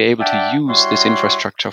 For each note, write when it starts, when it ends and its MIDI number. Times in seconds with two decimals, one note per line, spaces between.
0.19 0.55 62
0.19 0.55 74
0.19 0.55 76
0.19 0.55 78
0.19 0.55 79
0.19 0.55 81
0.68 1.37 55
0.68 1.37 64
0.68 1.37 66
0.68 1.37 73
0.68 1.37 76
0.68 1.37 84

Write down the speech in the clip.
able to use this infrastructure